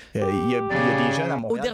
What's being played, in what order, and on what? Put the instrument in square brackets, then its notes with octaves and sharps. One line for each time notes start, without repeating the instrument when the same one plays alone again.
[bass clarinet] G4
[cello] C#3 [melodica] D5